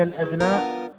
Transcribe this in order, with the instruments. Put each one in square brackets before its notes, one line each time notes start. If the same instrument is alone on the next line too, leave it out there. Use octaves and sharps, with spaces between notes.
[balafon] E4 G#4 B4
[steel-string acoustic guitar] B3 F4 A#4
[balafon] D4 F#5 G5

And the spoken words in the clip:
الأدنى